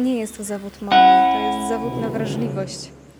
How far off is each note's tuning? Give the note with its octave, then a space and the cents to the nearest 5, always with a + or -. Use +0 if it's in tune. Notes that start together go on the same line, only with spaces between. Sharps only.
C#4 -35 E4 +0 F#5 +0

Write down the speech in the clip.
nie jest to zawód modny. To jest zawód na wrażliwość.